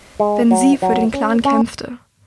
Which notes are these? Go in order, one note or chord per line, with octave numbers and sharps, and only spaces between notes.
G#3
F#3
F#3
C#4
C#4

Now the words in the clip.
Wenn sie für den Clan kämpfte,